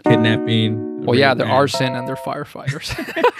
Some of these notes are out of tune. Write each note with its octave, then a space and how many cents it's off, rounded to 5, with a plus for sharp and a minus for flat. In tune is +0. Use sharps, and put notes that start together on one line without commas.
A#3 +0 D#4 -30 F#4 -5
C5 +5 E5 +25 A#5 +0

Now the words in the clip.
kidnapping. Well, yeah, they're arson and they're firefighters.